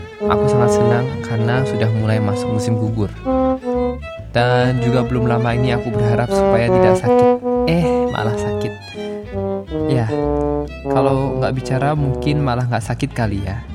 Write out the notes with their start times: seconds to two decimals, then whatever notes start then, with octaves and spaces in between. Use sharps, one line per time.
0.22 G#3
1.36 G#3
2.12 B3
3.26 C4
3.64 B3
4.39 B3
4.78 A#3
5.15 A3
5.54 G#3
5.92 G#3
6.29 G3
6.68 F#3
7.05 B3
7.43 B3
7.81 B3
8.19 G#3
8.95 G#3
9.33 G3
9.71 D#3
10.09 D3
10.85 C#3
11.23 C3
11.61 B2
11.99 B2